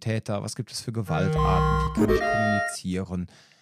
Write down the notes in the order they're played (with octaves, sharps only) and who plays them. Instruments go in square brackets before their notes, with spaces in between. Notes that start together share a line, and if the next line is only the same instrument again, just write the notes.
[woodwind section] D#3
[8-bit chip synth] B1 C6
A3 D#4 G#4
[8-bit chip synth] G#1 F#4 A4 [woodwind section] G4 D#5
[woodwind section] G#4 D#5 F5 [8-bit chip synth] A#6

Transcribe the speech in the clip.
Täter, was gibt es für Gewaltarten, wie kann ich kommunizieren,